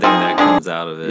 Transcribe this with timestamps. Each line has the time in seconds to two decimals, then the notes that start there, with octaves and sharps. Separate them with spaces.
0.04 F3 C4 D#4 G#4
0.38 D3 G#3 D4 G#4